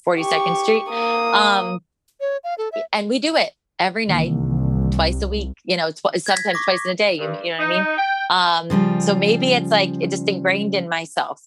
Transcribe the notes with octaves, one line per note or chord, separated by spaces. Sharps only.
G4 C#6
A#3 D#6
C#5
F5
A4
E5
C2 D#3 E3 A#3
G#6 A#6 B6
C#6 D6 A#6
G2
D#4
G5
C#3 F3 G3 F4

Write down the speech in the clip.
42nd Street. Um, and we do it every night, twice a week, you know, tw- sometimes twice in a day. You, you know what I mean? Um, so maybe it's like it just ingrained in myself